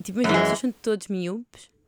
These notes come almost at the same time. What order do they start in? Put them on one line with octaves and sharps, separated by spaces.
F#2 E3 G#3